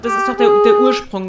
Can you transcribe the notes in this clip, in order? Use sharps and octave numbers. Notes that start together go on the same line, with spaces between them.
G4
G#4